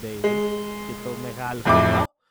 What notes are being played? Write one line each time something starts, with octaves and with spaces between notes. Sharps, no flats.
G#3
D1 F2 E4 D6